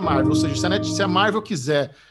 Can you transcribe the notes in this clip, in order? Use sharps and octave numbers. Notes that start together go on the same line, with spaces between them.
F2 A2 C3 D#4 D6